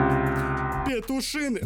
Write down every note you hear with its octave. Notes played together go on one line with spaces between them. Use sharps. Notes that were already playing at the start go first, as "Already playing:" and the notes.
Already playing: C#2 C3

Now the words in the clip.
Петушины!